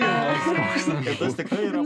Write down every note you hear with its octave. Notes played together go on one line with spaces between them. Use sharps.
C4 F#4
C4
D#4
F#3
E4
F#3